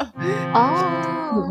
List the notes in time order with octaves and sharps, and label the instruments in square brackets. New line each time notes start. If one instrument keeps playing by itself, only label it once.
[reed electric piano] A#2 C#3 E3 [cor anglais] F3 [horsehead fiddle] C4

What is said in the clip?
哦。